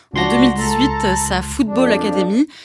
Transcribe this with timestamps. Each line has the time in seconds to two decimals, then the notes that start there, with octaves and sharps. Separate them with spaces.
0.14 C#2 D4 F#4 C6 A#6
0.58 A4 A5 A#5
1.66 F2 D4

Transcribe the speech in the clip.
en 2018 sa Football Academy,